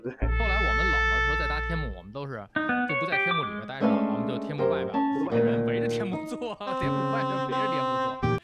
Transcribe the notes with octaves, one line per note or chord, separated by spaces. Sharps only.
A#1 A4
D#4
B3
C#5
G4
D6
G#3
G#3 A3 C#4 D4 B4 F5
F#2 G4 A#4 C5
C#4 A5
D2 A#2 D#3
D#4
C4
C#3
C4
E2 A#2 D#3 G4